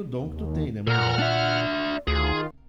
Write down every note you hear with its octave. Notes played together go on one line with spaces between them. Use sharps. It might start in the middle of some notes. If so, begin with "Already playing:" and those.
D#2
A#2 A4 A#4 F#5 F6
D4 E5
D2 D#3 F4 G#4